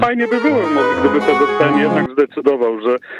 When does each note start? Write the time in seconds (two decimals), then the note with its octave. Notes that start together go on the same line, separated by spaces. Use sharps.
0.20 A4
0.32 A#4
0.47 A2
0.63 D#4
0.79 B4
0.93 F2
1.07 G#3
1.21 F#4
1.47 G#4
1.60 C#3
1.73 G#3
1.89 F3